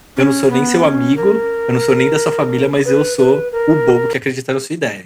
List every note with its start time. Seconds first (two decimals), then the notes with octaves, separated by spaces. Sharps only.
0.17 C#4
0.50 B3
0.83 C#4
1.17 A#4
2.85 B4
3.18 B4
3.52 A#4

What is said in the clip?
Eu não sou nem seu amigo, eu não sou nem da sua família, mas eu sou o bobo que acredita na sua ideia.